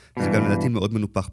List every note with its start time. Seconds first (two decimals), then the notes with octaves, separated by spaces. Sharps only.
0.17 B2
0.20 G2
0.23 E3